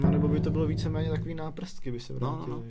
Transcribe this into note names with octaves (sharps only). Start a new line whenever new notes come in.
A1 F#2 E3 F#3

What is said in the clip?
No, nebo by to bylo víceméně takový náprstky, by se No, no, vrátily, no.